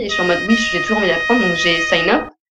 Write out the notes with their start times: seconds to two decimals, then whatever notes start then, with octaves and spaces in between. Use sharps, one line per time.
0.10 D#5
0.49 D#5
0.87 D#5